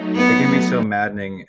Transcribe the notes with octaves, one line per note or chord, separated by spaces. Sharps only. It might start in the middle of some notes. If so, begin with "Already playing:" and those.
Already playing: F#3 A3 D#4
B3